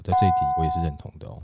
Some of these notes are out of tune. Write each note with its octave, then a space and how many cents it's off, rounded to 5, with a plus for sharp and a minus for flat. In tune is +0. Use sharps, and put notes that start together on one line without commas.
F#5 +0 B5 +45